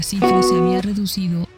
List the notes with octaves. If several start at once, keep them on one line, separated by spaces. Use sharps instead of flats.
B3 F#4